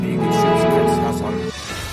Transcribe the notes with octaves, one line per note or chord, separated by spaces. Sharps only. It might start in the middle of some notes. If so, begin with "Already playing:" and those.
Already playing: E2 B2 F#3 A3
E4 G#4